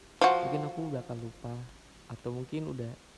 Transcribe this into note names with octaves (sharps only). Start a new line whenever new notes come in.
F3 F#4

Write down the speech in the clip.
mungkin aku akan lupa atau mungkin udah